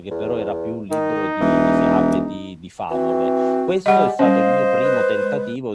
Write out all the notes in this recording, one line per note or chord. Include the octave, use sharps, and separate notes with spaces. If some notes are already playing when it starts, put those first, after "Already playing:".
E2
D#3 D#4
E1 E3
E3 C4 F#4
G3 G#3 G4 D#5 F#5
G3 C#4 C5 D#5 F5
B4
G#3